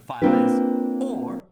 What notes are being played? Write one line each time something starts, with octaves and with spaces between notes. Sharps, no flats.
A#3 C4 D4 F4 B4